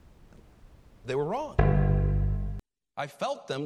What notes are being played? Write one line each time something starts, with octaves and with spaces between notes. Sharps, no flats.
G1